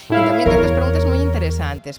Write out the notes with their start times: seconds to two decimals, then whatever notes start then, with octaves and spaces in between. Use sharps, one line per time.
0.10 A2 E4 F5
0.46 E2 A#4 C#5